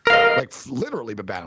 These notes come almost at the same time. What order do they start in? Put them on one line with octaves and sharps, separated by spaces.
A#4 F5 D#5